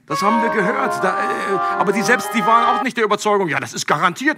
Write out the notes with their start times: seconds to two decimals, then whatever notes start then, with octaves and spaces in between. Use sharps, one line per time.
0.10 C#5
0.29 D#4
0.45 G#3
0.64 G#3
0.81 F4
0.99 G4
1.17 C#4
1.35 G4
1.52 F4
1.70 G3
1.87 G3
2.04 D#5
2.23 G#4
2.41 D#5
2.58 G4